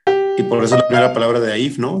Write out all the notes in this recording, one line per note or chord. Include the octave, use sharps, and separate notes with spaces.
G4
D#5
F5